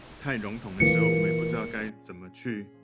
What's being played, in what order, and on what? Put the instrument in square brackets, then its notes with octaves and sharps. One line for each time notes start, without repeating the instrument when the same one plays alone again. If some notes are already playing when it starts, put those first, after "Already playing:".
[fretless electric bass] A#2 E3 A#3 [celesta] C#7